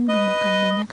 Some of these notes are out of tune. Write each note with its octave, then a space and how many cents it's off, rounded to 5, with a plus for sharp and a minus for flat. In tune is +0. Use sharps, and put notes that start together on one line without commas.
B4 +0 D#5 +0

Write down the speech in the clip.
menemukan banyak